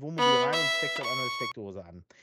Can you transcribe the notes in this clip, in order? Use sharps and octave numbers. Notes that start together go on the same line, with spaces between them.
B3
E5
C#6